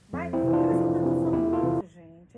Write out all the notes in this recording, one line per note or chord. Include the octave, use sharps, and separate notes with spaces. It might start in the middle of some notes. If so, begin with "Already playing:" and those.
F2
C4 E4
C3 E3
D4 F4
F2
C3 E3
E2 E4 G4
F4 A4
C3 E3